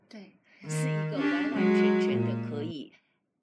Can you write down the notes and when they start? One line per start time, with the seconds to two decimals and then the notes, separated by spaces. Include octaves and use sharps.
0.66 D#3
1.16 C#4 D4 G4
1.55 F#3 G#3
2.12 A#2